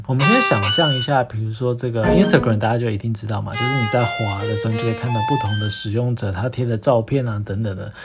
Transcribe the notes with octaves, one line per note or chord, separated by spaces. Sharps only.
G4
F#6
A#1 D3 F3 A#3 G#4 D#5
D#3 G6
B3
G#4
F5
A#4
A#3
A5
G6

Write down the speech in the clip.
我们先想象一下，比如说这个 Instagram，大家就一定知道嘛，就是你在滑的时候，你就可以看到不同的使用者他贴的照片啊等等的。